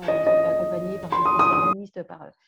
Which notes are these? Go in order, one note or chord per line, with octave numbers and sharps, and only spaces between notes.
D#5
D#5
C6
D#6
D#6
D#6